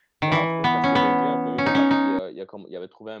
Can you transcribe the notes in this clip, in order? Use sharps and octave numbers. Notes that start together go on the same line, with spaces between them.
D#3
E3
B3
C#4
B3
C#4
D#4
C#4
D#4